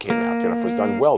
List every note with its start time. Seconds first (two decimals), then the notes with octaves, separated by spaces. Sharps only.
0.10 A#3